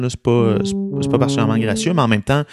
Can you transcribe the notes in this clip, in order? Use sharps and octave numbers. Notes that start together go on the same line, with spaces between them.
G3
C#3
A3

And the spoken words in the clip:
Là, c'est pas, pas particulièrement gracieux, mais en même temps.